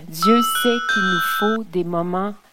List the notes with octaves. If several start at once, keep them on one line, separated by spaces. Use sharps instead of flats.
E6
F#6
G6